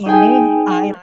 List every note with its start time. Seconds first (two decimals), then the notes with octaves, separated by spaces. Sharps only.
0.06 D#4 G#4 G5 G#5